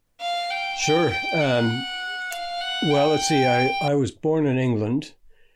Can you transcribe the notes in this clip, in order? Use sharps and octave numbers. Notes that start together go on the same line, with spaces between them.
F5
G5
G5
G5
F#5
F5
F#5
G5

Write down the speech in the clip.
Sure. Um, well, let's see. I, I was born in England